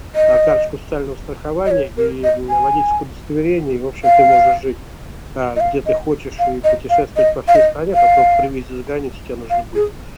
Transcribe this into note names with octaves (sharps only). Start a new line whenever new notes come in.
D#5
D#5
C#5
A#4
D#5
G#5
F5
D#5
F5
D#5
F5
D#5
F5
D#5
F5
D#5
F5
F5
G#4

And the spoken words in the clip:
а, карточку социального страхования и водительское удостоверение, и, в общем, ты можешь жить а, где ты хочешь и путешествовать по всей стране, только при выезде за границу тебе нужно будет